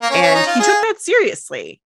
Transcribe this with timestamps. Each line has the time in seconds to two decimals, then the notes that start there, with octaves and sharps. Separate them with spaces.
0.02 A#3
0.11 C#4
0.22 C#4
0.34 D#4
0.47 F4
0.60 G#4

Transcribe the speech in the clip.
And he took that seriously.